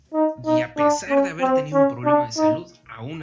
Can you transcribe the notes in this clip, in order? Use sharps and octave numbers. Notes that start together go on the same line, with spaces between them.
D#4
D#4
D4
C#4
C4
C#4
D4
D#4